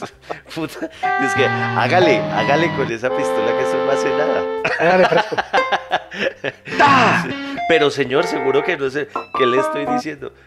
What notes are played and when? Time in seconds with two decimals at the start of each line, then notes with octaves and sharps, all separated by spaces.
1.03 G4 F#5
1.36 A#2
2.01 G2 D#3 C#5 D#5 G#5
2.36 B5
3.09 C4 A4
5.57 C5
6.72 C4 A4
6.87 A#2 F3
7.31 C#4
7.58 F5
8.13 G4 A4 A#4 F5
9.16 E6
9.34 D6
9.57 D#4
9.87 B3